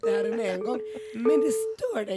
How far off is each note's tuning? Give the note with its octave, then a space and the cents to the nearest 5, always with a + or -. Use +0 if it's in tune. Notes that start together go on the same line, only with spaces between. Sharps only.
A#4 -30
A4 -35
A4 +5